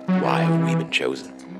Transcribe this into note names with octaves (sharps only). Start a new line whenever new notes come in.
F#3
E3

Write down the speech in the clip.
Why have we been chosen?